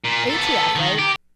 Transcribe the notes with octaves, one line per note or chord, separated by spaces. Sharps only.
A#2
B3 A4
D#3
G4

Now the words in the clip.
ATF, right?